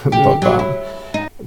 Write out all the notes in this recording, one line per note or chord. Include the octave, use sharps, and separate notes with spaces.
G4
F#3
E4
D#4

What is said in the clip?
Mm. Tota,